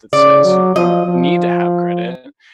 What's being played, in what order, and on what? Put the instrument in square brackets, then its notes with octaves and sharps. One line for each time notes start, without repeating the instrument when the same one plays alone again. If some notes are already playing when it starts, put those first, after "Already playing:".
[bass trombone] C#3 [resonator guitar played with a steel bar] D5
[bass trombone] F#3
[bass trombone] F3 [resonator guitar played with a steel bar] D#5
[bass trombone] F3